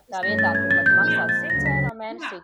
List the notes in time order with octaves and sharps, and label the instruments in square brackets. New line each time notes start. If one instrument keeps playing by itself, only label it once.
[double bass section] G2 E3 A3 C#4 [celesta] A#6
[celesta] A6
G#6
A6
[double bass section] A#2 F3 G#3 [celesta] G6
[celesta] G6
A6
[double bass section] D2 C#3 F#3 [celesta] A#6
[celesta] B6